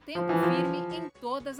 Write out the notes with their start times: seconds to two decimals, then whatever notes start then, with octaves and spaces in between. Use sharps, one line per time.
0.15 F3
0.29 E3
0.43 F3